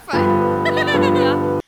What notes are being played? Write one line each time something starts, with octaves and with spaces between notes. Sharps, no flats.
G2 D3 F3 B3
G2 D3 F3 B3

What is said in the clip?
Weil ja, ja.